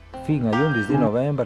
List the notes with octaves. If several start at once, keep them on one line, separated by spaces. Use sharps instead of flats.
C4
G4 A#4 F5 G6
B2 D3 G#5